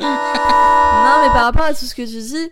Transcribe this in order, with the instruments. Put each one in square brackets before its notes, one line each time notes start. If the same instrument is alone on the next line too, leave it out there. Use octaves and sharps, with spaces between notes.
[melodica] D4 E4 B4 A#5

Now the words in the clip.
Non, mais par rapport à tout ce que tu dis,